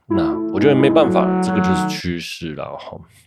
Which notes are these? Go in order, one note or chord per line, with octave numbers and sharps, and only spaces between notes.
A3 E4
E4
G#2 G#3
E4
F#3 A3
E4
F#3 A3
D#3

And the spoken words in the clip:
那我觉得没办法，这个就是趋势了哈。